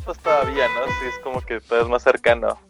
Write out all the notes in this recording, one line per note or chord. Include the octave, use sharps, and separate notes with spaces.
A4
B4
B4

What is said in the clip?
Pues todavía, ¿no? Sí, es como que todo es más cercano.